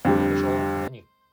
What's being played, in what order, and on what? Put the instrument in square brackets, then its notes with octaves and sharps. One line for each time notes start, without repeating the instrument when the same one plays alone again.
[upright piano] F2 D3 G3